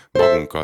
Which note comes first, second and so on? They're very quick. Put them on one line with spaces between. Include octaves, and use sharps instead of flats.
C5 A4 E5